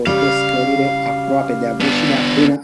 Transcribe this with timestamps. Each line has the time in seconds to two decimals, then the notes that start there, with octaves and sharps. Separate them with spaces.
0.07 C#3 G3 F5
1.81 B3 D4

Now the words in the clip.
urcă scările aproape de abușilea până